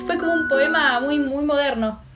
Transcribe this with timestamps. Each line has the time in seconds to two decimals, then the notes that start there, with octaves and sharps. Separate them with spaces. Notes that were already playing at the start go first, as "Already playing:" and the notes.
Already playing: B3 F#4
0.22 F#6
0.53 A#3 E4 G#4 F#6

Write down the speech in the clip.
Fue como un poema muy, muy moderno.